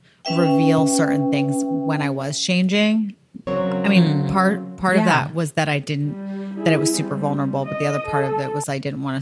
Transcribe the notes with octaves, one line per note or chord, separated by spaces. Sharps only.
C#4 B4 E5 G5
C#3 F#3 C4 A#4 C#5
G3
E4 G#4
G3 C4
D#5
A4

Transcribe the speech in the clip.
reveal certain things when I was changing. I mean, mm. part part yeah. of that was that I didn't that it was super vulnerable, but the other part of it was I didn't want